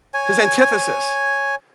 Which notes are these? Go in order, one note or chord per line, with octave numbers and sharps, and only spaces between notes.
C#5 G#5